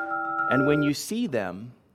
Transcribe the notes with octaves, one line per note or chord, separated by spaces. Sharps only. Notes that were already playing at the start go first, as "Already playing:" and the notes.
Already playing: E4 D5 G5 F6
E6
E6
F6
E4 G4 D5